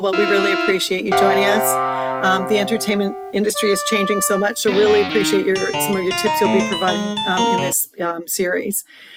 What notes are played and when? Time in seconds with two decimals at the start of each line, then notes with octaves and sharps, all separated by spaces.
0.13 E4 F4
1.12 C3 G4 F5 F#5
3.55 D5
4.68 B3 D4
4.86 C#4 F#4
5.10 D#3
5.56 G4
5.74 D3
5.93 C6
6.11 F4
6.26 D#4
6.45 A2
6.60 C5
6.72 B5
6.88 G#3
7.17 A5
7.37 A#3
7.58 C#3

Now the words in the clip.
Well, we really appreciate you joining us. Um, the entertainment industry is changing so much, so really appreciate your some of your tips you'll be providing um, in this um, series.